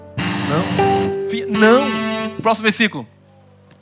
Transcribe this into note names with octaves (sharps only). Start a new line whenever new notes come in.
G2 F3
G4
A3 A4